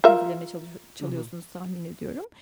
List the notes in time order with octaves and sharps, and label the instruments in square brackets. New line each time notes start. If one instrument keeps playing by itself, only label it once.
[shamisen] F4 A#4 E5